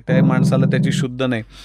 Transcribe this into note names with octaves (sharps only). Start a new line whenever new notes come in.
C3 D#3 F3 G3